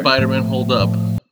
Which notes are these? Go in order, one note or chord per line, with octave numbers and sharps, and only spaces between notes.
A2 F3 A3
A2 F3 A3